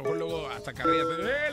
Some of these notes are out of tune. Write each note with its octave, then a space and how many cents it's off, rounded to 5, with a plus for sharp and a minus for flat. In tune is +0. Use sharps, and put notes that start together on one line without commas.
G#4 +0 E5 +0
E4 -30 B4 +0 E6 +35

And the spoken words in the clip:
mejor luego hasta carrilla, te, ¡eh,